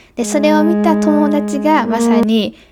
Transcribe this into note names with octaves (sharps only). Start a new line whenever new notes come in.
G#3
A#3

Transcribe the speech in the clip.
でそれを見た友達がまさに